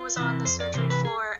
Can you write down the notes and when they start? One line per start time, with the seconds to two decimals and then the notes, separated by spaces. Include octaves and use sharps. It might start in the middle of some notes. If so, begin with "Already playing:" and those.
Already playing: F4
0.17 C3 E3
0.45 F2 C5
0.60 D5
0.75 C3 E3 C5
0.90 B4
1.05 G#4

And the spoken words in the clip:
was on the surgery floor